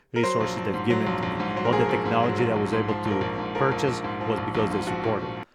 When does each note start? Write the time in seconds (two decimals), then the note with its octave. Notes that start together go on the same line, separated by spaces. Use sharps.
0.16 A#4
0.23 F#3 C5
0.41 A#1
0.57 A#1
0.74 G#2
0.90 F#3
1.07 A#1
1.23 A#1
1.40 G#2
1.56 F#3 C5
1.65 A#4
1.73 A#1 G#4
1.80 A#4
1.89 A#1
2.06 G#2
2.23 F#3
2.38 A#1
2.56 A#1
2.72 G#2
2.88 F3 C5
3.05 A#1
3.11 A#4
3.21 A#1
3.39 G#2
3.55 F3 A#4
3.72 A#1
3.88 A#1
4.04 G#2
4.21 F3
4.38 A#1
4.55 A#1
4.70 G#2
4.87 F3 F#4
5.04 A#1